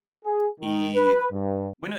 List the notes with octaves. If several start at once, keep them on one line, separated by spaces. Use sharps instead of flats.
G#4
D#3
B4
G2